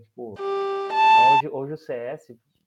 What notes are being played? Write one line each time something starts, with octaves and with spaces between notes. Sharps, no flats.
G4
A5